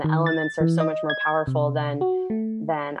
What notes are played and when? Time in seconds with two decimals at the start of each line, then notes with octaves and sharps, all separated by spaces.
0.04 D#3
0.26 A6
0.60 E3
0.80 D#5
1.10 G#6
1.47 C3
2.01 F#4
2.30 A3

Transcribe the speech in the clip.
the elements are so much more powerful than than